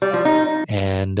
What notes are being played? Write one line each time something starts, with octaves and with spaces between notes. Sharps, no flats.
G3
F3
D#4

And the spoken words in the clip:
And